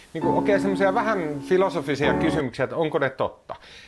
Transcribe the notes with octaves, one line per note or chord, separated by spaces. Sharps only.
C#2 C#3 F3 A5
D2 D3 F#3 C#4 A5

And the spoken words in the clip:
niin okei, okay, semmoisia vähän filosofisia kysymyksiä, että onko ne totta.